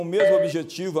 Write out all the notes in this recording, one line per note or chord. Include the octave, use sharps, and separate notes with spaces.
D5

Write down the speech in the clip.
o mesmo objetivo,